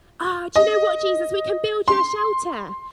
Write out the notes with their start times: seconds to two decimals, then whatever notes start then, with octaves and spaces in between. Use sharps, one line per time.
0.56 D#5
1.88 C6